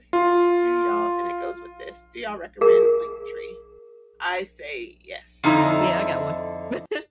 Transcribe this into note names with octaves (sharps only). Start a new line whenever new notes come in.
F4
G#4 A#4
F2 D3 D#4 E4